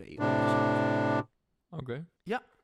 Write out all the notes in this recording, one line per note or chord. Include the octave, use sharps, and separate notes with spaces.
A2 C3 D4